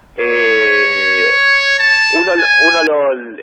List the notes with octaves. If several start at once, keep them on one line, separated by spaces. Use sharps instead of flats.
C#5
A5
G#5